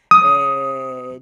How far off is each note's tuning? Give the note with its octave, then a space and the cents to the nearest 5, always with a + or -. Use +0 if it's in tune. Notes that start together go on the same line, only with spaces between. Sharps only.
D#6 +10